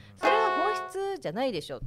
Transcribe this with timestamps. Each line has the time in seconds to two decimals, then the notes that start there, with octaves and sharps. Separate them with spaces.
0.23 A3 F#4 G#4 C5